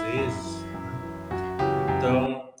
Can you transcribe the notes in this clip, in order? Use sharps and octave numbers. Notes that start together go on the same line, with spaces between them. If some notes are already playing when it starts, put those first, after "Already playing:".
Already playing: E4
F#2
E3
F#2
E3
F#2 F#4
C#3 E3 G4
F#2 G4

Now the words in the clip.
vezes. Né? Então,